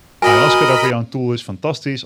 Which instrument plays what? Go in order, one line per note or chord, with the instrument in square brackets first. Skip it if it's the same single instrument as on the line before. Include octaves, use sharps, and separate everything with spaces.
[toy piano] F#4 G#5 [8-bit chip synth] A#4 D#5 B5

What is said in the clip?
ayahuasca daar voor jou een tool is, fantastisch.